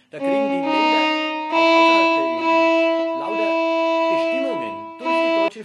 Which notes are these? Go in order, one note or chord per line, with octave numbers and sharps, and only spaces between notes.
C#4
D#4
E4
E4
E4
E4